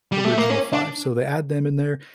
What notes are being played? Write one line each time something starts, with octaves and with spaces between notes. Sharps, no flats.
G3
A3
A#3
C#4
D4